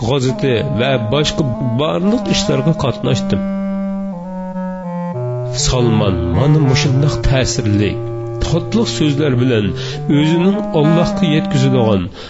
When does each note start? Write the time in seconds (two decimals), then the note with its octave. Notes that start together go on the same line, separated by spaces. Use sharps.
0.28 A3
0.35 G#3
1.54 A3
1.99 G#3
2.22 G3
2.45 G#3
2.74 G#3
3.04 G3
4.12 F3
4.24 F#3
4.54 F#3
4.83 F3
5.14 B2
5.59 D3
5.68 C#3
5.77 D3
6.04 A#2
6.33 D#3
6.56 C#3
6.63 D3
6.86 A2
6.93 A#2
7.23 A#2
7.54 A#2
9.63 C3
9.92 D3
10.12 F3
10.23 F#3
10.43 G3
10.52 G#3
10.83 G#3
11.13 G3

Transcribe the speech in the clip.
g'oziti va boshqa barliq ishlarga qatnashdim. Solmon mana mushundoq ta'sirli totliq so'zlar bilan o'zining ollohga yetkazadigan